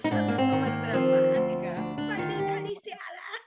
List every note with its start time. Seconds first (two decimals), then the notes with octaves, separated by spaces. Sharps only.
0.04 D#4
0.11 G#2 D4
0.28 A#3
0.38 C4
0.52 D#3
0.66 A#3
0.93 F3 C4
1.35 D2
1.77 D2 D4
1.98 D4
2.17 D#3 F4
2.39 G4